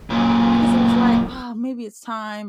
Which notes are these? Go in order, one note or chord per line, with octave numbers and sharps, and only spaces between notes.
F#2 A#2